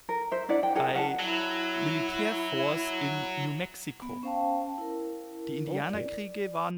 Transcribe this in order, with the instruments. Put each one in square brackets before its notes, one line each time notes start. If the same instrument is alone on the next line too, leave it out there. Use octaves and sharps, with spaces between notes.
[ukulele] A#4
C5 E5
D4 E4 D5 F#5
G5
G#4 A#4 F#5 G5
C#4 F#5 A5
[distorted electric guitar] F#3 [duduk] E4
[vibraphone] B3
C#4 C5 F5 G5 A5
E4 A#4
D5